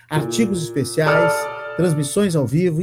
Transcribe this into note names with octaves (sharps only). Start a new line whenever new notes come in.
A#2
A4 D5 A5 D#6 F6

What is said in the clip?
artigos especiais, transmissões ao vivo,